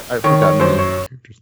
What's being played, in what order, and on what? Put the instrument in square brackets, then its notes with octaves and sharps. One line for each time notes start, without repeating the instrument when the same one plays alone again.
[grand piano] D#3 C#5
C#5
F#2 C5
C#5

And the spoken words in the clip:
I, I've forgotten the names of the characters.